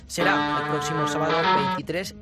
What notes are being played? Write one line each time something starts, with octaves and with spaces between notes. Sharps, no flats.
D3
E3
F#3
F#3